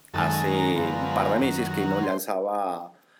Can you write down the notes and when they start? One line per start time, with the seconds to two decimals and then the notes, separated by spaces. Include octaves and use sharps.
0.14 F#2 D#3 G#3 A4
0.45 A#4
0.76 F#2 D3 F3 G#3 B3
1.07 A#4
1.39 F#2 D#3 F#3
1.71 A#4
2.02 C5